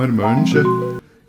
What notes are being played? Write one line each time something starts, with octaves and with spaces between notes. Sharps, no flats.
E5 G5 A#5
F3 G#3 C4
B2 F#4 F#6
F#4 C6
B4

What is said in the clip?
er Menschen